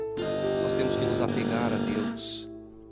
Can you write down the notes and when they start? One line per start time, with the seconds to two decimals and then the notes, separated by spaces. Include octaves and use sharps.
0.19 G1 F4 D#5
1.29 G#3 A#3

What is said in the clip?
nós temos que nos apegar a Deus,